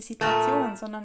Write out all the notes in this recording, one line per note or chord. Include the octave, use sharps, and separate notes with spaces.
A#2 A3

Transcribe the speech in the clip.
Situation, sondern